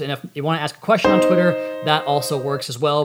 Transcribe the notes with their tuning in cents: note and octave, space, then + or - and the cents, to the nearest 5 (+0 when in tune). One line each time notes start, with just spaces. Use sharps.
D#4 +0 C5 +0